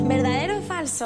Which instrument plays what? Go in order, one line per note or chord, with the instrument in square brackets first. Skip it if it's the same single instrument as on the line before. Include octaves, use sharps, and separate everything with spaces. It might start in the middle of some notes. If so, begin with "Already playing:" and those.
Already playing: [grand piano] G2 D3 A3 D4